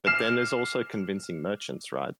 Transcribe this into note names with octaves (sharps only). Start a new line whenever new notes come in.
F6 C7 E7